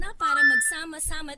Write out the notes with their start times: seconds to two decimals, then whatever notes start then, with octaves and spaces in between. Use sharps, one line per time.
0.21 E6
0.29 F6
0.37 A6